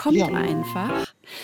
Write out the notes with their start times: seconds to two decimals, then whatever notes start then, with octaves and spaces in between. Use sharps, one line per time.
0.15 D2 C7
0.29 F3 F#3 B3 C4 G4
0.47 A#2 F4
0.63 C6
0.89 G#1 E3 C#4 G4 A4 F6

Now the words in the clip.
kommt einfach.